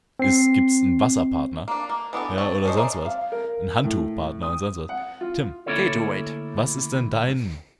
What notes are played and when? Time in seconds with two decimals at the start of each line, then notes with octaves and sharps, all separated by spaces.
0.19 C4 C7
1.68 A#3 D4
1.89 A#3
2.13 E3 B3 D4 A4
2.38 C4 C#5 A5
2.65 C#4 D4 C5 D#5
2.77 G#4 A#4 C5 D5 E5
3.05 F5
3.32 A#4
3.84 A2
4.42 D#6
4.89 F#5
5.21 F4
5.66 D2 A#3 C#4 E4 A4 C#5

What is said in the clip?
gibt es einen Wasserpartner. Ja, oder sonst was. Ein Handtuchpartner und sonst was. Tim, Gatorade. was ist denn dein